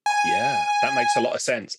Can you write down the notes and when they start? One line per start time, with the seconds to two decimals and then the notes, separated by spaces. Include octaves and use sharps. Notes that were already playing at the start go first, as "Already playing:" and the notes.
0.06 G#5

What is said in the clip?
Yeah, that makes a lot of sense.